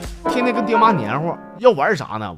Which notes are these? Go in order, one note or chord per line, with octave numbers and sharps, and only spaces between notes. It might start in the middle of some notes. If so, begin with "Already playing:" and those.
F3 A3 D4 E4 F#4 B4
F4
A3 D4 F4 F#4
A#4
F3 G#3 C#4 A#4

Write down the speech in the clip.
天天跟爹妈黏糊，要玩啥呢？